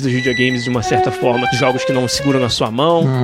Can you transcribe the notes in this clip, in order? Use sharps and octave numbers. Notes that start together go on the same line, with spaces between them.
B6
F#4
G5
C5
C#5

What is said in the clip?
dos videogames de uma certa forma. Jogos que não seguram na sua mão,